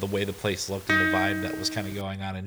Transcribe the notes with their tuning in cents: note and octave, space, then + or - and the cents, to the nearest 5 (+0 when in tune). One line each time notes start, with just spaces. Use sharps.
D#4 +20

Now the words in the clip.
the way the place looked and the vibe that was kind of going on in